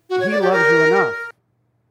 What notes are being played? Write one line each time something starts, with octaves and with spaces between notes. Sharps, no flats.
F#4
C#5
D5
G4
A#4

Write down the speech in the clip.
He loves you enough.